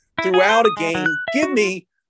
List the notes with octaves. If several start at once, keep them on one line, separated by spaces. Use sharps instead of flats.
E4
G#4
C5
D#6
G#3
F#3
F#6
E5
F#4
F4